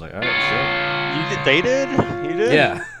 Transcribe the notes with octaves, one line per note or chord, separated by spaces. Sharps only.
F4 C#5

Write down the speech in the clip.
like, all right, shit. You did? They did? You did? Yeah,